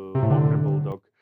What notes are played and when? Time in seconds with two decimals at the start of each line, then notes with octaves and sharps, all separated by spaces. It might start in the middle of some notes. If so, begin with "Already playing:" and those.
0.15 C3
0.22 A2
0.30 D3